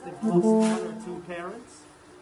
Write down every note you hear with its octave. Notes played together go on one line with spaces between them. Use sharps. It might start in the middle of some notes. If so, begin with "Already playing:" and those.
A3
F3
A3